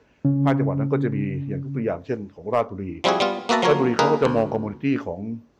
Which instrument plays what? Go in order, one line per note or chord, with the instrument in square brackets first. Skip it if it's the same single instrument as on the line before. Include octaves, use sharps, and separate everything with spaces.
[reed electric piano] C#3 C#4
[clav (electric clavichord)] F3 G3 C4 E4 F#4 G#4
G3 B3 F4
A#3 B3 F#4 E5 A5 A#5
F3 F#3 A#3 A#4 C#5
A#3 D#4 G#4 A#4 B4
D2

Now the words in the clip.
5 จังหวัดนั้นก็จะมีอย่างทุกตัวอย่างเช่น ของราชบุรี ราชบุรีเขาก็จะมอง commodity ของ